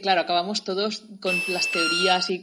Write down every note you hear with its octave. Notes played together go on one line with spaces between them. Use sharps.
E7
F6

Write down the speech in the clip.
claro, acabamos todos con las teorías y